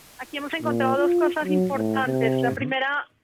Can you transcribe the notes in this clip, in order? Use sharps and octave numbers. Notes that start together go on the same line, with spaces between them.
A#2
F4
F#3
A2
C3